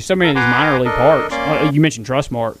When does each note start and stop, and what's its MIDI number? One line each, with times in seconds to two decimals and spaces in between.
0.24 0.31 69
0.24 0.31 77
0.24 0.31 82
0.35 0.77 71
0.35 0.77 78
0.35 0.77 80
0.35 0.77 82
0.35 0.77 84
0.35 0.77 86
0.85 1.27 62
0.85 1.27 69
0.85 1.27 70
0.85 1.27 75
1.31 1.69 58
1.31 1.69 61
1.31 1.69 74
1.31 1.69 84
1.31 1.69 86